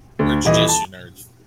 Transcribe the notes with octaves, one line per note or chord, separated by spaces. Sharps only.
D2
D#1 E3 D#5
A5